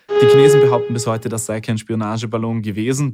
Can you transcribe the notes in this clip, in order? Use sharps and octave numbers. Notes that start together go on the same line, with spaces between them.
G#4